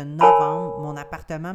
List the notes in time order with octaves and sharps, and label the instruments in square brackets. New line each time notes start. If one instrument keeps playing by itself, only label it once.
[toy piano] A#4 C#5 G#5 A5 B5